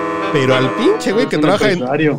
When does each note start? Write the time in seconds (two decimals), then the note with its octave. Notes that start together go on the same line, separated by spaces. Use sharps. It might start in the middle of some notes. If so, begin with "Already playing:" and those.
Already playing: G#2 E3
0.20 G3
0.49 E3 G#3
0.52 G#2
0.63 G3
0.77 G#3
0.92 B3
1.08 D#3